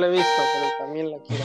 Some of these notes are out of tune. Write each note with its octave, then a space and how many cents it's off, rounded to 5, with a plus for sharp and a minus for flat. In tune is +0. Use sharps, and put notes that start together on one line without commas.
A#4 +0 G5 +0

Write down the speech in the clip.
la he visto, pero también la quiero.